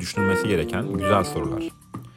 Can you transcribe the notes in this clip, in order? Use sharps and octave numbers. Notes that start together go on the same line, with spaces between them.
E2 A#4
F2
F2
G2
A#2
G2
G2 D5
A#2
D3
E3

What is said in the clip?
düşünülmesi gereken güzel sorular.